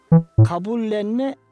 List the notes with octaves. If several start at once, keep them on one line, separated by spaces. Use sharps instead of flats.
E3
A2